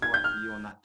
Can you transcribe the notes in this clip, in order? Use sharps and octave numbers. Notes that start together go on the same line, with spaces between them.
G#6
G6
F6